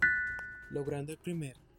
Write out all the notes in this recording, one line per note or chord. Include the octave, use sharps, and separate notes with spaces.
F#6 A6 B6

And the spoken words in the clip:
logrando el primer